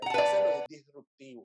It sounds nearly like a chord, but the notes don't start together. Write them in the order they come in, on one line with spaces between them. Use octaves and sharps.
A#5 F#5 A5 B4 D5